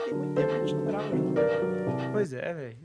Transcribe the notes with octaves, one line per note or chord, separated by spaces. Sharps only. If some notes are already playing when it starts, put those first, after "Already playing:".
Already playing: A#4
D3 F#3
D#2 A4 C5
D3 F#3
D2
C3 D#3 F#3
G2 A#4 D5
F#3
C2